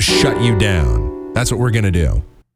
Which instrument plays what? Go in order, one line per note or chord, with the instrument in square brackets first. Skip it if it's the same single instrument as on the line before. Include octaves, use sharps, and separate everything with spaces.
[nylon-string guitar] D4 E4 F#4 G4 A#4 C5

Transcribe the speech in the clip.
shut you down. That's what we're going to do.